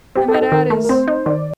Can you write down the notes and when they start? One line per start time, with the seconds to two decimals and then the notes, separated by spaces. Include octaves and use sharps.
0.15 C4 G4
0.28 A4
0.34 D#4
0.41 A4
0.52 D#3 A#4
0.70 A3 A#4
0.84 A#4
0.89 C4 C5
1.08 D#4
1.26 D#3 D5